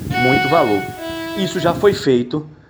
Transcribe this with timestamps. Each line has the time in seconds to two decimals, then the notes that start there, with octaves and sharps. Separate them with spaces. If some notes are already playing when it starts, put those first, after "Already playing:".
0.12 F#4
0.99 E4